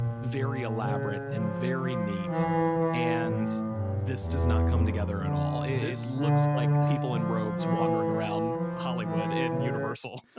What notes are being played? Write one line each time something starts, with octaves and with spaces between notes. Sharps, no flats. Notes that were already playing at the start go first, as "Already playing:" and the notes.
Already playing: A#2
A#2
C#3
F3
F3
E3
E3
A2
G2
E2
F2
D3
A#2
D3
D3
F3
E3
E3
F3
E3
C#3